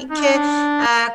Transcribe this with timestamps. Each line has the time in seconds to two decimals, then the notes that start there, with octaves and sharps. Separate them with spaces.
0.10 D#4
0.19 D4
0.33 D4